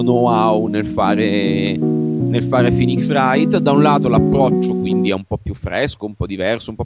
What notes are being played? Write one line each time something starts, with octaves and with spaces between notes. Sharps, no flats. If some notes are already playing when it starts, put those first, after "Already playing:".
Already playing: F3 B3 F4
F3 B3 F4
F#3 A#3 D#4
F#3 A#3 D#4
D#3 A#3 D#4 F#4
D#3 A#3 D#4 F#4
B2 F#3 C#4 F4
B2 F#3 C#4 F4
D#3 G#3 B3
D#3 G#3 B3
D#3 G#3 C#4 F#4
D#3 G#3 C#4 F#4
F#3 B3 F#4
F#3 B3 F#4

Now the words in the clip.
know-how nel fare, nel fare Phoenix Wright. Da un lato l'approccio quindi è un po' più fresco, un po' diverso, un po'